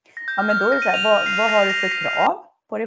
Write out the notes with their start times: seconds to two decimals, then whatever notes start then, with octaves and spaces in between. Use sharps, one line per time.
0.17 A#6
0.28 G6
0.38 F6
0.50 F6
0.61 G6
0.72 A#6
0.82 D#7
0.94 F7
1.04 D#7
1.26 C7
1.48 A#6
1.69 A#6
1.91 C7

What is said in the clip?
Ja, men då är det så här, vad, vad har du för krav på dig